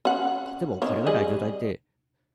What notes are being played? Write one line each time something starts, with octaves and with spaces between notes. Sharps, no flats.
C#4 F#5
D#3 C4 C#5
G3 G#4 D#5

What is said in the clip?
例えばお金がない状態って、